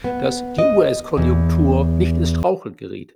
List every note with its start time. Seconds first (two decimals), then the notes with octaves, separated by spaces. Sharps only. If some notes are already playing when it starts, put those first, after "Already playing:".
0.04 B3
0.58 D#5
1.17 E2